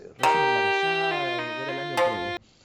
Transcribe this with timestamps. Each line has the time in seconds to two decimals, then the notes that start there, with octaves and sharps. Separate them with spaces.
0.23 D#3 G4
1.11 F4
1.39 D#4
1.69 F4
1.97 F3